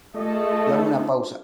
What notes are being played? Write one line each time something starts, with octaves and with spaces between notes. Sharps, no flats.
A3 F4 G#4 A4 D#5